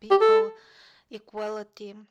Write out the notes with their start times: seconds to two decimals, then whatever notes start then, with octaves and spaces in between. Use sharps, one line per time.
0.11 G4
0.21 A4